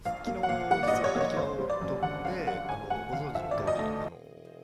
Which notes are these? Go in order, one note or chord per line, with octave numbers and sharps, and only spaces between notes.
A#1 F5
A#3 F5
F#5
A#2 F5
G3 F#5
D5
D#5
A#1
C#5
A#3
C#5
G#1 C5
G3
D5
F#2
D3 F#5
G#1 F5
G3 F#5
D2 G#5
A3 F#5
D3 F5
F3 E5
D5
D2
D#5
A3